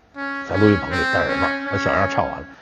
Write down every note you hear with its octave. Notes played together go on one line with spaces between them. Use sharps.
C#4
C#4
C4
C#4
C#4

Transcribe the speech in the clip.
在录音棚里戴耳帽，把小样唱完了，